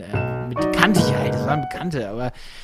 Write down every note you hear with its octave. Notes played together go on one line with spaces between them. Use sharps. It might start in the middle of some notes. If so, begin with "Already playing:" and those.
B1 E7
F#3 D#4 D5 C#6
F#1 G#2 A#3 B4
F#5